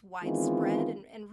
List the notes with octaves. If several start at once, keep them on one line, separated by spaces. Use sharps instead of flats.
D#3 E3 G#3 B3 C4 F4